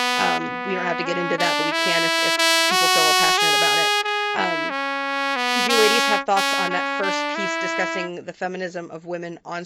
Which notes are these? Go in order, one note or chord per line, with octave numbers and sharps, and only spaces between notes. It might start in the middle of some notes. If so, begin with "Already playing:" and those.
Already playing: B3
B3
C#4
D4
E4
E4
F#4
G#4
G#4
E4
C#4
B3
C#4
C#4
C#4
D4
E4